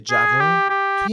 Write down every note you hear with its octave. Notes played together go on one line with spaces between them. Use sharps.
G#4
G4
G4